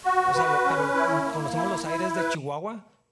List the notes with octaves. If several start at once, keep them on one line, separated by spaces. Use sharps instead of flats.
F#4
B4
C#4
E4
A#3
E4
E4
B4